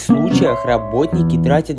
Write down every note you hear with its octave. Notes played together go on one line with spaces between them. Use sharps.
A#3 E5
E2 C3 F#3 G3 B3 C#4
C#5 E5 A5 C6
E2